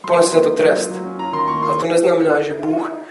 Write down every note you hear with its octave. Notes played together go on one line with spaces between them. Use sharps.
F#3 C6
D#4
A#3
A#3
F#3
F4
F#3
C#4
F4 A#5
D#3 C6
A#3 C#6
F4 C6